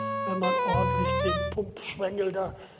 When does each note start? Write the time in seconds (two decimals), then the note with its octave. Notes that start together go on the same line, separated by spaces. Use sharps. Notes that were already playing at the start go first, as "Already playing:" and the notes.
Already playing: A2 A3 C#5
0.43 C5
0.59 B4
0.69 A#4
0.74 E2 B2 F#3 B4
1.05 C5
1.20 D5
1.29 D#5
1.36 D5